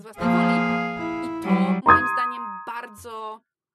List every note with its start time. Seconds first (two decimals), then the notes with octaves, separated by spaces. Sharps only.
0.19 F3 A#3 G#4 F5
0.97 E4
1.44 F#3 G3
1.86 A#5 C6 D#6 G#6